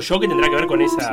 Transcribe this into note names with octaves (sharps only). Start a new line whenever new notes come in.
F4
E4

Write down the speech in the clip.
yo que tendrá que ver con esa